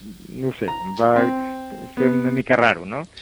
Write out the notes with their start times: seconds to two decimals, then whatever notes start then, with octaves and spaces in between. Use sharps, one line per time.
0.68 A#5
1.16 C4
1.97 B3